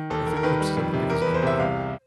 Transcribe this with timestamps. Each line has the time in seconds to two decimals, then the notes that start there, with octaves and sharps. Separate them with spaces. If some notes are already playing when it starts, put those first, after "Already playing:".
Already playing: D#3
0.10 D#2 A4
0.27 D#2 A#4
0.37 A#4
0.43 D#3 B4
0.60 G3
0.77 F2
0.93 C3
1.09 E2 A#4
1.21 B4
1.26 E2
1.34 C5
1.42 C3 E5
1.60 C2 F5